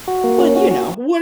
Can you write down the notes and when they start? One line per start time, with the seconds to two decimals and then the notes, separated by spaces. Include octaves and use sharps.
0.08 F#4
0.24 A#3
0.40 C#4
0.56 F#4
0.71 F#4